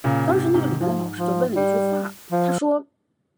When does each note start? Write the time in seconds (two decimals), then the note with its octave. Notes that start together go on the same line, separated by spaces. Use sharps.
0.04 A#2 C#3
0.29 G#2 C3
0.54 G#2 C3
0.70 D#3
0.80 G#2 F3
1.18 F3
1.56 G3
2.32 F3